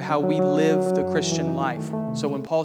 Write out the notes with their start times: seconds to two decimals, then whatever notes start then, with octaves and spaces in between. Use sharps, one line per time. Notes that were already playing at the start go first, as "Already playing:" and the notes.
Already playing: C#3 F#3
0.09 C#4
0.24 F#3
0.39 F#3
0.55 C#4
0.69 F#3
0.86 F#3
1.01 F#2
1.16 E3
1.32 E3
1.47 D#4
1.62 D#3
1.77 A3
1.93 A3
2.08 C3
2.23 G#3